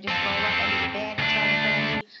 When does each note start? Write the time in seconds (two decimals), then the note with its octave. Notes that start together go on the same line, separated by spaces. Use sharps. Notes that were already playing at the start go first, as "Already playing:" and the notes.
0.08 C4 A4
1.19 D2 D4